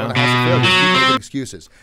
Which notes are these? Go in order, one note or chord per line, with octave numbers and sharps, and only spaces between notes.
B2
F#3
C4